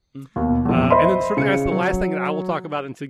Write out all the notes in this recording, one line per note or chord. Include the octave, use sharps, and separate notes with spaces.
D#2 B2
A#1 E2
C5 D#5 E5 B5 C6
C#3 C#7
F#3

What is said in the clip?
Mm-hmm. Uh, and then sort of that's the last thing that I will talk about until